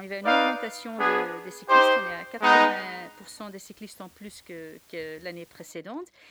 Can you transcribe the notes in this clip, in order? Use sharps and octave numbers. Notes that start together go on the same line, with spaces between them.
D#4 B4 D5 F5
B3 D4 G#4
D#4 G4 C5
G#3 B3 D#4